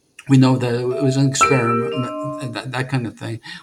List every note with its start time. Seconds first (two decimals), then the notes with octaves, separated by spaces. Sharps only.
0.91 E5
1.41 G4 A#4 E6 D7
1.92 D4 D#5 C6